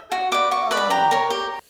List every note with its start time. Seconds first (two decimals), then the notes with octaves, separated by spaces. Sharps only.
0.12 F#4 C#6
0.32 B4 D5 D6
0.51 F#4 C#6
0.71 B4 D5
0.77 B5
0.90 G4 A#5
1.11 A#4 C#5
1.30 G4